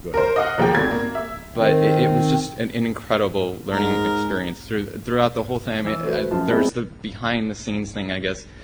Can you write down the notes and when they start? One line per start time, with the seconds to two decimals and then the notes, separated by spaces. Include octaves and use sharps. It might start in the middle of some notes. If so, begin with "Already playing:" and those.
0.14 A#4 C5
0.36 D#5 F5 F#5
0.58 D#2 F3 G#4 G5
0.75 G#1 A2 G#6
0.91 A#3
1.15 E5
1.56 D#3 C4
3.72 G#2 A#4
5.84 E3 E6
6.03 A3 F#4 A4 B4 C5
6.31 F#2 F3 F4 A5
6.48 G3 G#3 B3 C4 E4 G#4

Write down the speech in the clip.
Go ahead. But it, it was just an, an incredible learning experience through, throughout the whole thing. I mean, I, there's the behind the scenes thing, I guess,